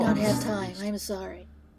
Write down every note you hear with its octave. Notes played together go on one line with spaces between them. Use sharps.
D#3
C4
G3
B2
D4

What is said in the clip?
do not have time. I'm sorry.